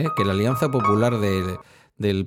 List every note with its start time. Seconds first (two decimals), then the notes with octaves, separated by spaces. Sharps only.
0.06 D#6
0.18 C#6
0.51 D#6
0.80 D#6
0.84 C#6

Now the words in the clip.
¿eh? que la Alianza Popular del